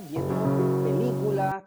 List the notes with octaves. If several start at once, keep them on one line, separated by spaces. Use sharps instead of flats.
F#1
F#2
C#3
F#3